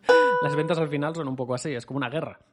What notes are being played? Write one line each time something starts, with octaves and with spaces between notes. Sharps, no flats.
B4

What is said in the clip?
Las ventas al final son un poco así, es como una guerra.